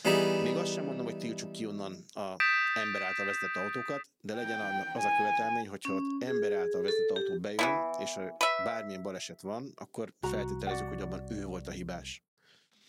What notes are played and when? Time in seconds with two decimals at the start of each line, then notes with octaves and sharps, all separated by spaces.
0.05 E3 G3 B3 D#4 E4 G#4
2.40 D#6 G6 A6 B6 D7 E7
4.37 G5
5.00 G#5
5.85 C#4
6.27 G#4
6.88 A4
7.16 G4
7.59 E3 B3 E4
8.41 B4 E5
10.23 C2 F#4 A#5
10.67 F#4 D5 F#5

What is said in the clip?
Még azt sem mondom, hogy tiltsuk ki onnan a ember által vezetett autókat, de legyen az a követelmény, hogyha ott ember által vezetett autó bejön, és bármilyen baleset van, akkor feltételezzük, hogy abban ő volt a hibás.